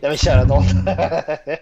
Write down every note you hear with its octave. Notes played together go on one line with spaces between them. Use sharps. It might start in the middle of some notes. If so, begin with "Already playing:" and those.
D3
G2
C3
F#2